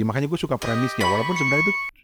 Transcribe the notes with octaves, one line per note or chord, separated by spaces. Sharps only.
G4 D#5
B5 C#6
C#7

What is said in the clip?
Makanya gue suka premisnya. Walaupun sebenarnya itu